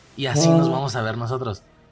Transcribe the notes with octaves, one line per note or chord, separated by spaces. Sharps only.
D3
E3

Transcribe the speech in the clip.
y así nos vamos a ver nosotros.